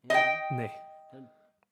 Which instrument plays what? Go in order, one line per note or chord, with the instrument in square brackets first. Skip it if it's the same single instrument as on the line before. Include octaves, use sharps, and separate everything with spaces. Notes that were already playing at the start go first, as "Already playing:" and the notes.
[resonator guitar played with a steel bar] D#5 G5